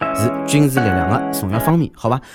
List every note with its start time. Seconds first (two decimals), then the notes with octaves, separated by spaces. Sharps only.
0.01 E3 G#3 C#4 E5
0.77 E3 G#3 C#4 F#5
1.53 E3 G#3 C#4